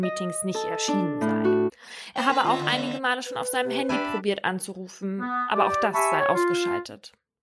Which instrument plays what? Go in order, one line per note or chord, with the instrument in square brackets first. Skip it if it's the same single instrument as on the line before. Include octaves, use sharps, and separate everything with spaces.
[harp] D#5
A4
D4
A2
F#4
[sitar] C5 C#5 [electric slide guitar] G5
[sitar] B3 C4 B4 [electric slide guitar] A#4
[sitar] D#3 C4 C#4 [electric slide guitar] F4
[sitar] D3 E3
[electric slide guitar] B3 F5
[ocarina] B4
[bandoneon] C3
[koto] D4 G4 G#5 [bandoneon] E5 A5 B5
[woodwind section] B3
G4 D5
G4 E5 G#5 A5 B5 C#6
C#5
F4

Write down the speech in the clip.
Meetings nicht erschienen sei. Er habe auch einige Male schon auf seinem Handy probiert anzurufen, aber auch das sei ausgeschaltet.